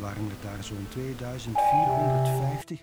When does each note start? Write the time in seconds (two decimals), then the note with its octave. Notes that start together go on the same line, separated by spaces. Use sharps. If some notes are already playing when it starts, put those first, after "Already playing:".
1.55 D5 G5 G#5
1.81 C3